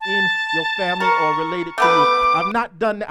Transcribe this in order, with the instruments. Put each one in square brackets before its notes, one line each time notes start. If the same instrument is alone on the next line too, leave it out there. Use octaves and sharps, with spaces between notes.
[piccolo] A5
[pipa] A#4 [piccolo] C#6
[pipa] A3 B3 B4 [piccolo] D6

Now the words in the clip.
in your family or related to you. I've not done that.